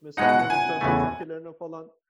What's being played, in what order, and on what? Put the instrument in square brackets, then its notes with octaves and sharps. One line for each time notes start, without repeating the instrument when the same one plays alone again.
[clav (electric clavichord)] B2 G#3 D#4 [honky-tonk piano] F#5
[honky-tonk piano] F#5
F#5
G#5
[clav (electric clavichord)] E2 C#3 E3 A3